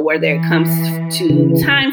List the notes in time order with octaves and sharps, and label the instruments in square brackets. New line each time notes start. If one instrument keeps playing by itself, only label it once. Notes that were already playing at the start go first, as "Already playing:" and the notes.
[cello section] E3
[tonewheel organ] C#3 E3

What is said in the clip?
whether it comes to time